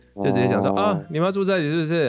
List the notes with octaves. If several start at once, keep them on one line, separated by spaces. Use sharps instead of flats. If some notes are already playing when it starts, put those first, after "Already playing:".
G2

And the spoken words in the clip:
就直接讲说啊，你们要住这里是不是？